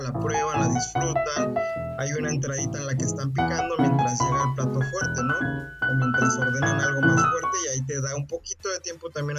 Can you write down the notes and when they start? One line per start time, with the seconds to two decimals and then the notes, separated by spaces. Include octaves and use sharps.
0.14 A1
0.34 G#5
0.54 A2 E3 G#5
0.75 F#5
0.95 C#2 F#5
1.16 E5
1.36 B2 G#3 D#5
1.56 E5
1.76 E1
2.17 E2 B2
2.58 A1
2.97 G#2 E3 G#3
3.38 E2 F#5
3.59 F#5
3.79 C#3 E3 F#5
3.99 G#5
4.20 C#2 B5
4.32 C#6
4.40 B5
4.60 B2 G#3
4.81 G#6
5.01 E1 F#6
5.18 E6
5.29 F#6
5.40 D#2 C#3 G#6
5.81 B1 F#6
6.02 E6
6.14 F#6
6.21 B2 A3 E6
6.42 F#6
6.62 A1 G#6
6.83 F#6
7.03 A2 E3 F#6
7.17 E6
7.24 D#6
7.43 C#6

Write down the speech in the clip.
la prueban, la disfrutan, hay una entradita en la que están picando mientras llega el plato fuerte, ¿no? O mientras ordenan algo más fuerte y ahí te da un poquito de tiempo también